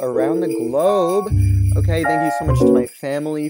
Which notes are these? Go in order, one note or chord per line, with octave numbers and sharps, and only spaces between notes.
E4 A4 A#4
F#5 C#6
C#2 G2 A#2
D5 F5 G#5 F6 A#6
D2 B2 C5 C6
A#3 C#4 F#4 A#4 B4 C#5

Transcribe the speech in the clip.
around the globe. Okay, thank you so much to my family